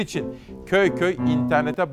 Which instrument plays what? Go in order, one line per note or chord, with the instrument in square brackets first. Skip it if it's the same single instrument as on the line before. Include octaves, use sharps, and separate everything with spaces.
[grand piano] B2 A3 C4
C2
B2 A3 C4
[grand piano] F#2 [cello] B2
[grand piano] F#3 B3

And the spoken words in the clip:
için köy köy internete